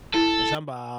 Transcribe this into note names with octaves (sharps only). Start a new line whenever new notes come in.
E4 A4